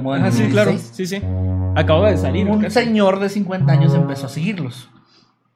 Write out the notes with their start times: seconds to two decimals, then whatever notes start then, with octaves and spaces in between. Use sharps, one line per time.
0.21 A#2
1.22 F#2
3.60 C#3